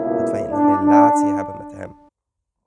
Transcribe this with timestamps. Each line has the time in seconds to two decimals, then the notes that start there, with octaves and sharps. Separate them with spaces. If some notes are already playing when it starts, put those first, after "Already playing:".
Already playing: C#2 B2 A#3 E4
0.51 D4
0.85 D4